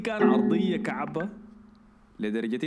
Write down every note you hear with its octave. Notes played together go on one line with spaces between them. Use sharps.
G#3 A#3 B3 F#4 G#4